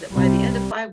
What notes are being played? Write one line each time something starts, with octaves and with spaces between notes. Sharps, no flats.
C2 C3 G3